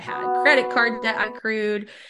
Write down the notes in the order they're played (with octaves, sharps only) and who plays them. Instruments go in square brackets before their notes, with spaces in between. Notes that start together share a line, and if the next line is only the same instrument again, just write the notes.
[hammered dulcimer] B3 F#4